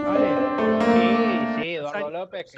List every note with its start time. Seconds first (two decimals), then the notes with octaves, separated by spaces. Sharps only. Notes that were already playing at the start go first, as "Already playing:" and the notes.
Already playing: D4
0.15 C4
0.37 C4
0.58 A3
0.80 A#3